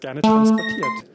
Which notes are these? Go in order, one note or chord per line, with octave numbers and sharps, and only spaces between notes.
A3
A#6
C6